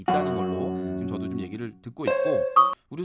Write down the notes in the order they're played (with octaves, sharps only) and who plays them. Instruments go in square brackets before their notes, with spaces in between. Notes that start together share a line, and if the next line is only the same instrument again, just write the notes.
[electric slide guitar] F#2 F#4 [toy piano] F#5
[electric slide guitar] C5 C#5
[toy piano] C#6 D#6